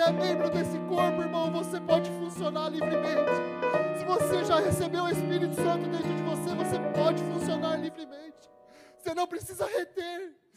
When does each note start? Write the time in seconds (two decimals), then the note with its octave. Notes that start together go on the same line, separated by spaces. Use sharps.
0.06 F3 B3 D#4 D5
0.18 D5
0.29 D#5
0.41 D5
0.52 F3 B3 D#4
0.98 F3 B3 D#4 D#5
1.44 F3 B3 D#4
1.89 F3 B3 F4 D5
2.35 F3 B3 F4
2.81 F3 B3 F4 D#5
2.93 D5
3.05 D#5
3.16 D5
3.27 F3 B3 F4 B4
3.62 B4
3.73 D#3 F#3 D4 F4 D#5
4.19 D#3 F#3 D4 F4 D5
4.30 B4
4.42 G#4
4.65 D#3 F#3 D4 F4 D5
5.11 D#3 F#3 D4 F4
5.57 D#3 G#3 D4 F4 B4
6.02 D#3 G#3 D4 F4
6.49 D#3 G#3 D4 F4
6.60 F#4
6.71 B4
6.83 D5
6.94 D#3 G#3 D4 F4 D#5
7.40 A#2 F3 B3 D4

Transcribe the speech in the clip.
é membro desse corpo, irmão, você pode funcionar livremente. Se você já recebeu o Espírito Santo dentro de você, você pode funcionar livremente. Você não precisa reter,